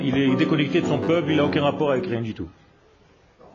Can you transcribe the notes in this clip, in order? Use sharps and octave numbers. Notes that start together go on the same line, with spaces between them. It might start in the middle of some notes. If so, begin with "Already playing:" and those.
Already playing: F#3 C4 E4
D3 F#3 C4 G4
F#2 A2 E3 B3 F#4 A4
G2
F#2
D3 F#3 C4 E4
G3 C4 F#4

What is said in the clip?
Il est déconnecté de son peuple. Il n'a aucun rapport avec rien du tout.